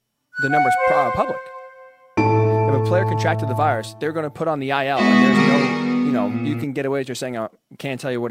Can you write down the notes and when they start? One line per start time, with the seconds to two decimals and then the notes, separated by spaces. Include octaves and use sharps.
0.34 F#6
0.49 F#5
0.76 C5
2.17 A2 A3 A5 D7
4.96 G#3 B3 E4 F#4
5.32 D#3 G3 B3 F#4 G#4 A#4
5.78 B3
6.31 A#2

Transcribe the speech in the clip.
the numbers uh, public. If a player contracted the virus, they're going to put on the IL, and there's no, you know, you can get away with just saying, I can't tell you what